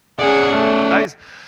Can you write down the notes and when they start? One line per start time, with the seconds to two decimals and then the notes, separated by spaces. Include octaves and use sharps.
0.19 C#4 G#4 D5 F#5
0.52 A3